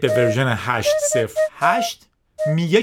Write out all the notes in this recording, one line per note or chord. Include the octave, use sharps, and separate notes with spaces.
D#5
D5
D#5
D5
D#5
D#5
F5
D#5